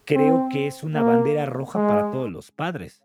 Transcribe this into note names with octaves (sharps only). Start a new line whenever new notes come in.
C4
A#3
G#3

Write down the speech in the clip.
creo que es una bandera roja para todos los padres.